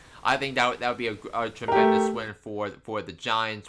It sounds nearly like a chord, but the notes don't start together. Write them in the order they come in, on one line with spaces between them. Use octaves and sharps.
A#4 G4 A3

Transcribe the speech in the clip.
I think that would, that would be a, a tremendous win for for the Giants